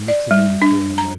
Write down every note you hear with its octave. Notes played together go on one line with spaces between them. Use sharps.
D5
G3
D4
A#5